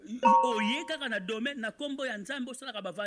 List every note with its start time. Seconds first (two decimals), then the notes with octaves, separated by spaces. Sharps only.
0.23 C5 A#5 C#6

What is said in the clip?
domaine na